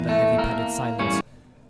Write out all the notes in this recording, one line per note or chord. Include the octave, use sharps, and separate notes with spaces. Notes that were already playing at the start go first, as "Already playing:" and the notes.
Already playing: E2 E3 A#3
A3 A4
A#3 A#4
A2 G3 A#3 C#4 C#5